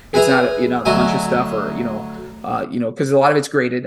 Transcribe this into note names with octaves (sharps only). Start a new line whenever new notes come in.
G#4 B4 E5 A#5
D2 F#3 D#5 E5 G#5